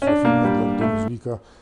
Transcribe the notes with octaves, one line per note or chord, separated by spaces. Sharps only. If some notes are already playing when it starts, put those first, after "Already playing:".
C#4
D4
A#3
G3
A3